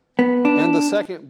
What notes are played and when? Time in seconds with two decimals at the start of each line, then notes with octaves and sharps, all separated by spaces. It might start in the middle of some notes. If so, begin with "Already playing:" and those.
0.19 B3
0.45 D4